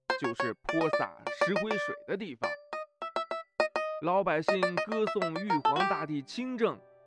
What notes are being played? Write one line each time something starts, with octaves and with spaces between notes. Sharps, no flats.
C5
C#5
C#5
D5
D#5
D5
D5
D5
D#5
D5
D5
D#5
E5
E5
E5
D#5
D#5
D#5
D5
D#5
D#5
E5
E5
D5
A#4
A4
F#4
G4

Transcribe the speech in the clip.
就是泼洒石灰水的地方。老百姓歌颂玉皇大帝清正，